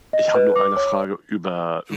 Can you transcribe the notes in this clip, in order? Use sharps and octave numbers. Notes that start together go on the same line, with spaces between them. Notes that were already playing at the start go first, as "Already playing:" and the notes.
D#5
B4
D6
C#5